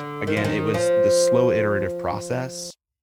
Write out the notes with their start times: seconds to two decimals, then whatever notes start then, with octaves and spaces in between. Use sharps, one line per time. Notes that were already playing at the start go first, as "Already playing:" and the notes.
Already playing: D3
0.27 D#3
0.37 F3
0.44 D#3
0.74 F3